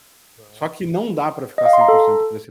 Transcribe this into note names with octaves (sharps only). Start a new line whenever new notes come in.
D#5
F5
C6
A#5
A4